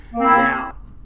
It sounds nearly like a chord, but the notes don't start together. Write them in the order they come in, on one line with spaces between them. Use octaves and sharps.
A#3 C4 E4